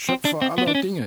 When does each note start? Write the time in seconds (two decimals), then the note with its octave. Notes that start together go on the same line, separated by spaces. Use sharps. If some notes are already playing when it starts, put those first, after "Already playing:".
0.09 C4
0.25 D4
0.42 C4
0.58 B3
0.67 D4
0.75 C#4